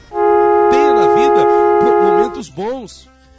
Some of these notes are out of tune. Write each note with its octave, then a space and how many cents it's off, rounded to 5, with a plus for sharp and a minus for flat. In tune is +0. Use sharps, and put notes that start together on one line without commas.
F4 +0 G#4 +0